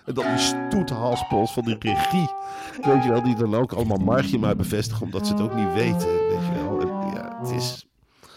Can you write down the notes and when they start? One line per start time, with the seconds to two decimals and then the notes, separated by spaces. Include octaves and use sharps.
0.20 B2 C#4 E5 F6 A6
1.12 F#5 A#5
1.30 G5
1.87 G4
2.83 G#4 A#4 G5 G#5
3.81 F#2
4.00 F#2 E3 G3 C#4
4.38 C#3 F3 G#3 B3
4.80 A2
5.16 G#3
5.49 G4
5.78 F3
6.00 A4
6.33 F3
6.54 D4
6.69 F#4
6.88 G3
7.11 A#3
7.40 B2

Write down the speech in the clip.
En dan die stoethalspols van die regie. Weet je wel, die dan ook allemaal Margie maar bevestigen. Omdat ze het ook niet weten. Weet je wel. En ja, het is...